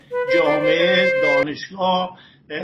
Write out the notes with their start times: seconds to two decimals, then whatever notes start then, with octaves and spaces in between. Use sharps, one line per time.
0.11 B4
0.27 C5
0.44 D5
0.61 C5
0.78 C#5
0.83 C5